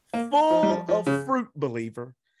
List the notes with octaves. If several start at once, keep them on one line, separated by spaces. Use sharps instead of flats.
A#3
F3
G3
F3
F3
C#3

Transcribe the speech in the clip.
full of fruit, believer,